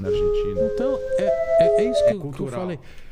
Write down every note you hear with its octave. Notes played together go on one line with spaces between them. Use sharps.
G#4
C5
E5
G#4
D5